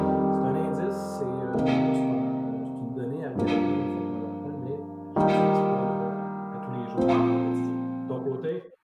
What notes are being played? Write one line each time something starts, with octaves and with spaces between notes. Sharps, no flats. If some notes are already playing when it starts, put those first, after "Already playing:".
Already playing: F2 D#3 G3
C3 D#3 A#3
G2 F3 A#3
D#3 G3 A#3 F4
A#2 F3 C4 F4